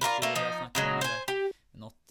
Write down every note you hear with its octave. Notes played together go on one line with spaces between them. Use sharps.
D4 F4 A#4 B4
A3 A#3
F3 D#4
C#3 F#3 G#3
C5 G#5
G4